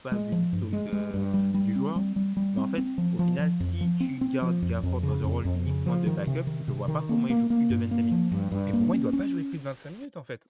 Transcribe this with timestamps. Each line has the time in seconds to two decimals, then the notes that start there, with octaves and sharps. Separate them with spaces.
0.12 G#3
0.32 F3
0.53 G2
0.73 G#3
0.92 G#3
1.14 G2
1.34 G3
1.54 G3
1.76 C4
1.96 G3
2.16 G3
2.37 G3
2.57 C4
2.78 C4
2.98 F3
3.19 F3
3.39 F3
3.60 F2
3.81 F3
4.00 C4
4.21 C4
4.42 F3
4.62 F2
4.83 F2
5.03 C#3
5.24 F2
5.45 F2
5.66 C#3
5.86 F3
6.06 D#3
6.27 C3
6.47 D#3
6.68 C3
6.88 D#3
7.09 A#3
7.30 A#3
7.50 A#3
7.70 G2
7.91 A#3
8.11 F3
8.32 G2
8.52 G2
8.73 A#3
8.93 C#4
9.13 C#4